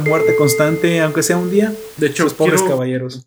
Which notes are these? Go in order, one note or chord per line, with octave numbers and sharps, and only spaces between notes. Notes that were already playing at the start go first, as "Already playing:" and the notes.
A4 C7